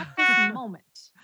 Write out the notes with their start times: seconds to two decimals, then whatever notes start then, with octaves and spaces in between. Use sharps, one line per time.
0.18 F#4